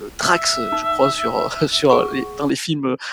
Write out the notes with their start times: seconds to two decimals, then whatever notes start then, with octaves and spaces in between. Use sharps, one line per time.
0.20 E5
0.72 D#4
1.90 G#4 F#5 C#6